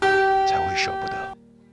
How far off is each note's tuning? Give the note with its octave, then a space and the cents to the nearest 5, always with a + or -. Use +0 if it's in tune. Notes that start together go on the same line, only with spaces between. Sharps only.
G4 -25